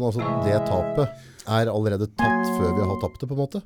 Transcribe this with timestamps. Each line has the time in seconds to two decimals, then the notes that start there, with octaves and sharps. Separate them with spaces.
0.19 C3 E3 G#3 A3 E5 C#6
2.19 F#3 A#3 G#5 C6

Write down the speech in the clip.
Altså, det tapet er allerede tatt før vi har tapt det, på en måte?